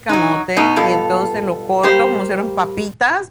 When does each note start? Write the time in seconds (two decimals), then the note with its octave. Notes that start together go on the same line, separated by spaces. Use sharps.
0.09 F#3 D#4
0.57 B2 D#4
0.76 G2 B2 F4 A4
1.83 G3 A#3 G4 C5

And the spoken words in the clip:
camote y entonces lo corto como si fueran papitas